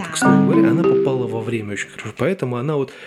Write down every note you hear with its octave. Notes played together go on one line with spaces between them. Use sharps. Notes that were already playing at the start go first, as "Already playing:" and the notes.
D3 G3 C4
E4
G4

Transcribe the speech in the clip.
это, к слову говоря, она попала во время очень хорошо. Поэтому она вот...